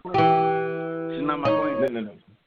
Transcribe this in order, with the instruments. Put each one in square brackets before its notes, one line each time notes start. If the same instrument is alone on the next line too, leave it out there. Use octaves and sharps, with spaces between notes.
[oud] E3 G4
[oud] D#4 [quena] C#5